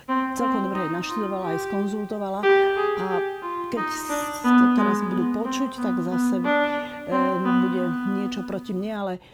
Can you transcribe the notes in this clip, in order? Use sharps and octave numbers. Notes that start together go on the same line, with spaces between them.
C4
C4
D#4
F4
G4
G4
G#4
G4
F4
D#4
D4
B3
G#3
B3
C4
B3
B3
D4
C4
B3
B3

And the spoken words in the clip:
celkom dobre naštudovala, aj skonzultovala a keď to teraz budú počuť, tak zase bude niečo proti mne, ale